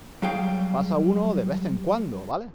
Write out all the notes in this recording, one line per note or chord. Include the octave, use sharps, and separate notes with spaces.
F#3 G3 G#4 F5 G5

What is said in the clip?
Pasa uno de vez en cuando, ¿vale?